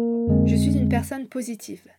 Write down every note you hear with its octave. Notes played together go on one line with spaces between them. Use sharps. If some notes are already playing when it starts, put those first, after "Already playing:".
Already playing: A#3 A#4
F2 D3 G#3 C4